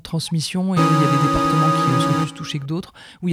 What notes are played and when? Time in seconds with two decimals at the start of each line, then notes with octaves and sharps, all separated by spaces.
0.77 D#3 E3 C#4 D#6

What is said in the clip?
transmission. Et il y a des départements qui euh, sont plus touchés que d'autres où il